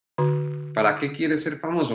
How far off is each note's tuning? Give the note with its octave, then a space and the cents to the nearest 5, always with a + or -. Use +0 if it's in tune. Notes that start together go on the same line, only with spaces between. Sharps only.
D3 +5 F#4 +0 A#5 +25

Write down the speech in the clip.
¿Para qué quieres ser famoso?